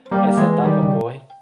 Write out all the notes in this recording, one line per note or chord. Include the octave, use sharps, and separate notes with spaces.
G3 A#3
A#3
E3 G#3
G#3
D#3 G3
C#3